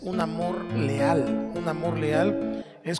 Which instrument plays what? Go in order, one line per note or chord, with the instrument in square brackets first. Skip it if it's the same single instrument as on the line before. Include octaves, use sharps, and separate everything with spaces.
[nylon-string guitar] A3
F3
A2
C#4
A3
F3
A2
C#4
A3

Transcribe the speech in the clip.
un amor leal. Un amor leal es